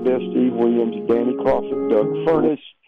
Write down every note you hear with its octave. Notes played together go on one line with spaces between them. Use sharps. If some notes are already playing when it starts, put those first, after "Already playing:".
Already playing: F#3 A#3 F4 G#4
F#3
A#3 F4 G#4
G#3
C#4 G#4
G#3
C#4 G#4
D#3
B3 F4